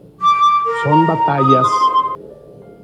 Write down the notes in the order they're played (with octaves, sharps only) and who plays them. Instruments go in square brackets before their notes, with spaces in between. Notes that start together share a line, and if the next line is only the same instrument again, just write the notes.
[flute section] D6
A#4
A#5
D#6
C6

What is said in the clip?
son batallas,